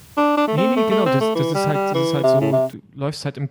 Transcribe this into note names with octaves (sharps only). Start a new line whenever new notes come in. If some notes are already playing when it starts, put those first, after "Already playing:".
D4
D4
A3
C4
A3
A3
C4
A3
E3
G3
G3
E3
C3
A2
C3